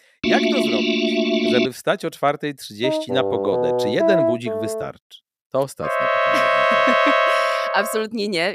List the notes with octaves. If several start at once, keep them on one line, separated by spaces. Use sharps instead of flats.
A3 A#3 D4 F4 F#4 E5
D#4
G2
B2
E4
A3
C5 C#5 D#5 E5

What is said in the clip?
Jak to zrobić, żeby wstać o 4.30 na pogodę? Czy jeden budzik wystarczy? To ostatnie pytanie. Absolutnie nie.